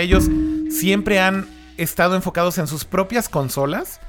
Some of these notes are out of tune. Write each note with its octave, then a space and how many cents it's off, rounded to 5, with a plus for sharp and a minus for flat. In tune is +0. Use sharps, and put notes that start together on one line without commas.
D#4 +0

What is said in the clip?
ellos siempre han estado enfocados en sus propias consolas.